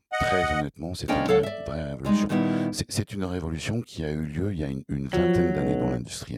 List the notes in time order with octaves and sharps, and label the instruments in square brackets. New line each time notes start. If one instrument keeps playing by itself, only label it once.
[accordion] D#5 F#5
[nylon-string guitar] D2 A#3 C#4 D4 D#5 G5
F#3 A4 C#5 F5 F#5
D5 E5
G3 G#3 D4 D#4
A#2 D#3 G3 B3 E4
[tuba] F3 [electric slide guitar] F#3
[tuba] B1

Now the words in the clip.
Très honnêtement, c'était une vraie révolution. C'est une révolution qui a eu lieu il y a une, vingtaine d'années dans l'industrie